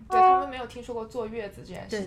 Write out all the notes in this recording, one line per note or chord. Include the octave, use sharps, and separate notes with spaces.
F#4